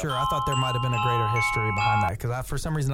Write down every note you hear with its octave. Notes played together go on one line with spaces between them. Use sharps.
G#5 C6 E6 G7
F7
G#5 C6 E6 E7
C#7
G#5 C#6 F6 E7